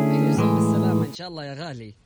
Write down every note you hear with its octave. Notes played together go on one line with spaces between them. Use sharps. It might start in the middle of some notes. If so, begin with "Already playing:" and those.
Already playing: D3 A3 C#4 E4 G#4
A2 E3 G#3